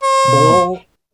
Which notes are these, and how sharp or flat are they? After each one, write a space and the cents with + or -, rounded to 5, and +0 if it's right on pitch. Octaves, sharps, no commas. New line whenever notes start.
C5 +45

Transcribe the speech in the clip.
No. O